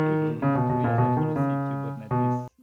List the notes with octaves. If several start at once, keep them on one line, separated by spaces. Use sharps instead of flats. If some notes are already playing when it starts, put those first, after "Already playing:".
Already playing: D#3
C#3
B2
B2
A#2
B2
D#3
C#3
B2